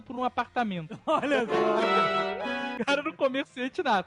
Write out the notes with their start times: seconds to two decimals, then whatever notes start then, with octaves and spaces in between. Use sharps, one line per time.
1.47 D3 F4 F#4
1.80 G3 A#4 E5 F#5
2.42 B3 C#4 B4 G#5